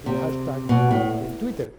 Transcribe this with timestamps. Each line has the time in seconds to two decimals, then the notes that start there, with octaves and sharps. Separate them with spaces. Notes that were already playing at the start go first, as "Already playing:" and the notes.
0.06 C3
0.69 B2
0.91 A2